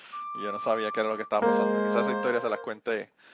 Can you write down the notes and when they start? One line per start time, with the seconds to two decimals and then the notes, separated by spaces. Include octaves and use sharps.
0.12 D6
1.42 G#3 A#3 C5